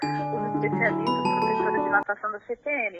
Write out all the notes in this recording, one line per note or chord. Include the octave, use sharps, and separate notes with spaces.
D3 G#5
D4
G#3
D3
F#3
E4
B3 B5
F#3 A5
A3 A5
F#4
D4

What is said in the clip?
os especialistas, professores de natação da CPN.